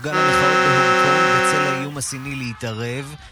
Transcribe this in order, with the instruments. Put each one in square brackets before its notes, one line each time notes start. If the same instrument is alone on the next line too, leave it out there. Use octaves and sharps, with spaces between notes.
[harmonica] F#3 C4